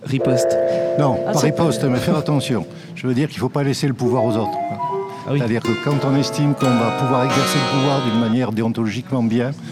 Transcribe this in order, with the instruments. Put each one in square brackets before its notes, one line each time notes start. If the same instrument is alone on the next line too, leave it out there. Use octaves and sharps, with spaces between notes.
[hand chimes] F4 A4 A#4 C5 D5 E5
[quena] F#4
E5
D#4
G#5
F5
B5
G4
[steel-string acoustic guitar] F4
[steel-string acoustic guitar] B2 [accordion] A3 C#4 A4
[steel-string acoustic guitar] C3 F#5 [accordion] D#4 A#4 [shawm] D#6
[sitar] F#3 C4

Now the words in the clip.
Riposte. Non, Ah, pas riposte, mais faire attention. Je veux dire qu'il ne faut pas laisser le pouvoir aux autres. quoi. Ah oui. C'est-à-dire que quand on estime qu'on va pouvoir exercer le pouvoir d'une manière déontologiquement bien,